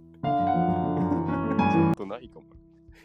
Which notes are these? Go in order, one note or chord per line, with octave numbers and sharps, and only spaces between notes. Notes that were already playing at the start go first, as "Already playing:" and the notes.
D3 F5
F#2
F#5
F3
F#2
D3
F#2
E3
C#4
A3
G2 G#5
E3